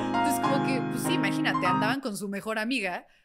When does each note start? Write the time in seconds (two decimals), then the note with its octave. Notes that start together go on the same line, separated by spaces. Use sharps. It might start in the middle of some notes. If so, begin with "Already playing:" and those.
Already playing: A#2 G#3 C4 D#4 G#5
0.14 F5 A#5
0.43 C3 D#3 G#3 F4 G#5 C6
1.04 D#3 C4 D#4
1.54 C6
1.65 C3 D#3 C4 A#5 D#6